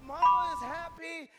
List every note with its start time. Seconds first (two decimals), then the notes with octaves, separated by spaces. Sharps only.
0.22 B5 D6